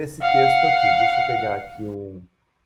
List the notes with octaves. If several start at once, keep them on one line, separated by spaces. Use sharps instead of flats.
F5 F#5